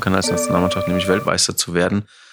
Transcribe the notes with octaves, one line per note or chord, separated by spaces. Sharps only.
B3 A4 D5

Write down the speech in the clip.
kann als Nationalmannschaft, nämlich Weltmeister zu werden.